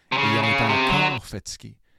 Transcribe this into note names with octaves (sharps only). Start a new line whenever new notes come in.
C3
C#3
C#3
C3
F#3